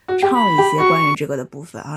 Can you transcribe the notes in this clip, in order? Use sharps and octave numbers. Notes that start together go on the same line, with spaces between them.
F#4
G4
B5
G4
F#4 C#6